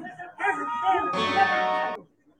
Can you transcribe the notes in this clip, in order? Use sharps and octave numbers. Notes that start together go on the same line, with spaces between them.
D#6
G2 F#3 A3 D#4 F#4
D#5 F#5 A#5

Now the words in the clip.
Eso es todo, tierra, culero.